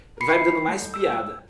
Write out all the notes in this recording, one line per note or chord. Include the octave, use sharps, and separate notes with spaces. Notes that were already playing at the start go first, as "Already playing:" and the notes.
B5 C7 C#7
A3
E6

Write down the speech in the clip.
vai me dando mais piada.